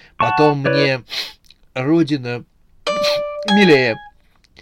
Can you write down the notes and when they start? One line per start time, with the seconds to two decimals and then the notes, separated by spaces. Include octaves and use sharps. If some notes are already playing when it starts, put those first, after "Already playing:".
0.20 F#5 A5 C#6
0.66 E4 B4 C#5 D5
2.87 D5
3.48 G#5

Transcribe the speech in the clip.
«Потом мне родина милее».